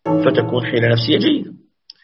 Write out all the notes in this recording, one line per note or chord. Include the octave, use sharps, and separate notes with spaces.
G#1 G#2 E3 A4 C#5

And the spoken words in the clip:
فتكون حيلة نفسية جيدة.